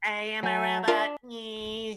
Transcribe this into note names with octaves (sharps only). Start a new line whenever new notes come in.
F#3 G#5
D4 F4 A#4 E5